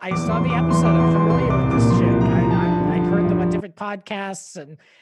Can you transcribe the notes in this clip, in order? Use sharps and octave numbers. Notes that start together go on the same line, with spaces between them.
E2 D6
E2 C6
E2
D6
E3
E2 C6
E3 D6
E2 C6
E3 C6
C2 C6
C2 D6
C2
A#2 D6
F3 C6
C2
F3 A#5
F3
F3 A5
G2
D3
F3
F3
G2